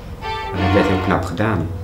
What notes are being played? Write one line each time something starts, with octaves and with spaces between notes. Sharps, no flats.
G4 A4
D4 D#4 F4 F#4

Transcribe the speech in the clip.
En dat werd heel knap gedaan.